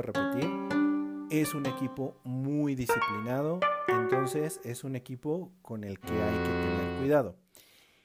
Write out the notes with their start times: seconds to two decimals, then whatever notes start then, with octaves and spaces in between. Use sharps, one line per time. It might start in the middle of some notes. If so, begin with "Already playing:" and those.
0.15 C#4
0.42 G3
0.70 D4
1.44 D5
1.65 C4
2.89 A#4
3.02 C#6
3.62 D5
3.88 F#4
4.12 G4
6.05 F2 F#4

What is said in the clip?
a repetir, es un equipo muy disciplinado, entonces es un equipo con el que hay que tener cuidado.